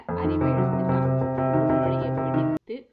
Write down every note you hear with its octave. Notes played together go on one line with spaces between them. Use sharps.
F2
D#3
C3
F#3
C3
C3
C3
C3
C3
D#3
C3
C3
C3
C3
D#3